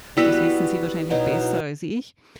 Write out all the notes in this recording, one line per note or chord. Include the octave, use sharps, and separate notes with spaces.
G3 B3 E4 F#4 B4
B2 F#3 B3 D#4